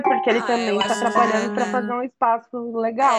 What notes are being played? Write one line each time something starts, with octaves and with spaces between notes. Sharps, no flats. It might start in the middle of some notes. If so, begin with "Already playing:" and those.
F#4 G5 G#5
G#3 B5
E5 C6 C#6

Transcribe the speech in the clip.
Porque ele ah, também está trabalhando é, para né? fazer um espaço legal.